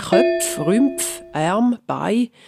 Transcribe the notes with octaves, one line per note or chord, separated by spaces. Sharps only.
F4 E5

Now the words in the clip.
Köpfe, Rümpfe, Arme, Beine,